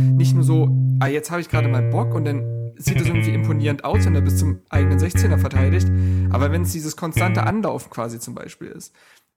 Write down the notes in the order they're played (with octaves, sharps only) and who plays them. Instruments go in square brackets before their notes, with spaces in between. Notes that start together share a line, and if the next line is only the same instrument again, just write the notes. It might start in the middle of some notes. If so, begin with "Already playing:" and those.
Already playing: [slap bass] C3
A#2
C#3
C3
A#2
A2
F#2
F#2
F#2
F#2
A2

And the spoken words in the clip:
nicht nur so, ah, jetzt habe ich gerade mal Bock und dann sieht das irgendwie imponierend aus, wenn er bis zum eigenen 16er verteidigt. Aber wenn es dieses konstante Anlaufen quasi zum Beispiel ist,